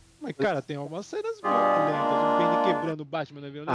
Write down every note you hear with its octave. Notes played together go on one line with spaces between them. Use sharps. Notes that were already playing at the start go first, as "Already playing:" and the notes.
G2 B2 G3 F4 G4 G#4
G#3 A#3 D4 F4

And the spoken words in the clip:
Mas, cara, tem algumas cenas violentas. O Benny quebrando o Batman não é violento?